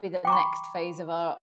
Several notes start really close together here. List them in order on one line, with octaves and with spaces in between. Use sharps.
G5 D6 A#5 C#6 B5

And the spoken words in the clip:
be the next phase of our,